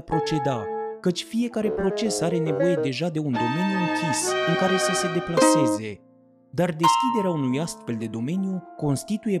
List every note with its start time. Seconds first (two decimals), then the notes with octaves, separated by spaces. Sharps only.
0.12 A4 G#5
1.64 D2
1.77 G3
1.90 G#3
2.05 G#2
2.32 A#4
2.46 G2
2.59 C#4
2.77 D#3
3.33 D#4 A5
4.25 F#4 D#5 G5
5.37 D#4 C5
6.84 A#5 C6 E6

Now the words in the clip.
proceda, căci fiecare proces are nevoie deja de un domeniu închis în care să se deplaseze, dar deschiderea unui astfel de domeniu constituie